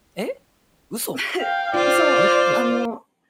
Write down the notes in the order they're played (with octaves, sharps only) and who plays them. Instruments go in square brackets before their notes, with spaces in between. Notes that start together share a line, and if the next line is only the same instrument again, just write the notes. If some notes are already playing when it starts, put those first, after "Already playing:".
[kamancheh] F5 G5
[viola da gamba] F4 C5 [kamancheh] D5